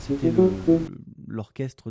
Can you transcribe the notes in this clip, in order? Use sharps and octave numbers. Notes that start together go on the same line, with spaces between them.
C#3
E3
F#3
E3